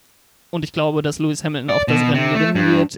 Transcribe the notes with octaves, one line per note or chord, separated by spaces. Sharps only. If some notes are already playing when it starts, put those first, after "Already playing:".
D5
B2
C3
A3
G2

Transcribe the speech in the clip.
Und ich glaube, dass Lewis Hamilton auch das Rennen gewinnen wird.